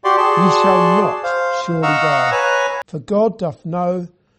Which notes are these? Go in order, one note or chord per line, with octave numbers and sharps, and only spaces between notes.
F#4 G4 D5 C6
F#4 G#4 D5 A5 C6
C5 F5
D#5 F5 F#5 A#5 C#6 E6
B4 C#5 G#5 A#5